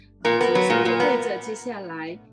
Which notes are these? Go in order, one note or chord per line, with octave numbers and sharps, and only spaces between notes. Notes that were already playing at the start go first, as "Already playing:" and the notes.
A#2 A#4
B3 A#4
F#3 B4
A#2 A#4
A#2
B3